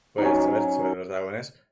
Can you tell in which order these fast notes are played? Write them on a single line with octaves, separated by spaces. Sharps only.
D#4 F#3 C#4